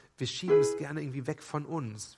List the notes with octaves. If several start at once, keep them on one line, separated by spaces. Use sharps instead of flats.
E4 G#4 B4